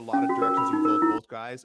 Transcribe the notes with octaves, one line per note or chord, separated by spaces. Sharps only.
C#4
F#4
A#4
B5
D#4
A#4
E4